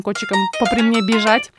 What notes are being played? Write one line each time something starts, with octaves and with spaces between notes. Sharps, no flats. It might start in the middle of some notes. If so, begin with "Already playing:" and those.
F5
A#5
D#5
F5
C#4
E6
F4
D5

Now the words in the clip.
kočikom popri mne biežať.